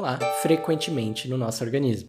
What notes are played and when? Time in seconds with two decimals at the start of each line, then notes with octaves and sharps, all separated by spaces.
0.20 A4 D5 G5